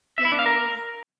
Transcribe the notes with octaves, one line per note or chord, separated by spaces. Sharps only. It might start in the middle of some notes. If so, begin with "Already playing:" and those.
E5
E4
D4
F5
A#4